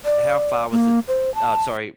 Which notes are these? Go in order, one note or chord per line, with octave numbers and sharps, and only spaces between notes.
D5
A#3
C5
A5